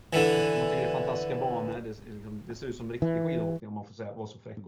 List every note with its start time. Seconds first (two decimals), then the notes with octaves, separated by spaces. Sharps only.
0.13 D3 E3
3.02 E3